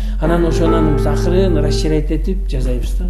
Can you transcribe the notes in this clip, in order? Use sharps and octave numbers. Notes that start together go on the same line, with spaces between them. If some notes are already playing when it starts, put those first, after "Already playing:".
F3 G#3
A2 G4
A3 G#4 A4
G4